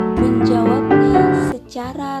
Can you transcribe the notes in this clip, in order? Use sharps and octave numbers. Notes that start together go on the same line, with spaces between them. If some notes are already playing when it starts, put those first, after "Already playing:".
Already playing: F#3 A3
A2
A2
A3
D3 G4
F#1 F#4